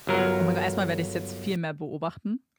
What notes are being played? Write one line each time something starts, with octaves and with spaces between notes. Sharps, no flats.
G1 F#3 A#4